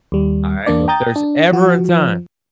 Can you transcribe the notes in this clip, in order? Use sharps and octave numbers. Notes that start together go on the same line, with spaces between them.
D#2 G3
E2 A#3 D4 D5
G5 A#5 D#6 G6 A6
D4
F3 F#4
F3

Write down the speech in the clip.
All right. So if there's ever a time